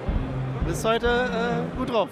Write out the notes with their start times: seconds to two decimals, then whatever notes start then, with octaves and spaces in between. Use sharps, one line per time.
0.08 D3
0.15 C3
0.61 D3
1.05 G3
1.29 F#3
1.51 E3
1.74 D3